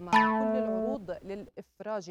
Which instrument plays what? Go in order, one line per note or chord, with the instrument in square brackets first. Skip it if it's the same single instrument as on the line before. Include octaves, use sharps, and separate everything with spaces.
[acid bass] A3 [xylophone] A5 B5 A6